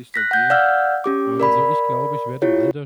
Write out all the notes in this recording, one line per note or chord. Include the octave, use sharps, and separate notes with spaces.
F#6 A#6 B6
F#5 G6
D5 F5 F#5 E6 F6 G6
C#4 G4 D6
A#4 D5 B5
E4 F4 G4 C#5